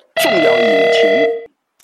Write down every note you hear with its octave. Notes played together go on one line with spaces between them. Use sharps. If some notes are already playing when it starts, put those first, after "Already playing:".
E5 F5
A#4